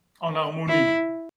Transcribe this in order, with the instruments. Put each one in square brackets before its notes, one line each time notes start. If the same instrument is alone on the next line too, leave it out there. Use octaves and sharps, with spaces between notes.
[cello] E4